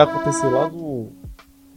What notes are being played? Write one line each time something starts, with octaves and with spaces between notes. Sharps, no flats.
E4